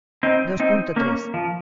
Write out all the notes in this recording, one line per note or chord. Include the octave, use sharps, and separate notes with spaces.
C4 D#4
C4 D#4
A#3 C#4
F3